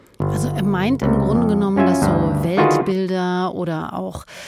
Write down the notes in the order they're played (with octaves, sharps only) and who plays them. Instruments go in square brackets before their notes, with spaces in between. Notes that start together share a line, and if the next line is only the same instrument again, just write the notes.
[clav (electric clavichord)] G1
C#2 C3
F2
F#2 C#4 F4 E5 G#5
D2 G2
D3 D#3 F4 F#4 G#4 B4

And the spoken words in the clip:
Also er meint im Grunde genommen, dass so Weltbilder oder auch